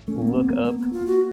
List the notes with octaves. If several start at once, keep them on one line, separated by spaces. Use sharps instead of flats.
A3 C#4
A#3 B3
A#3 C4
A#3 B3
A#3 B3
B3
F4
F#4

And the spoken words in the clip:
look up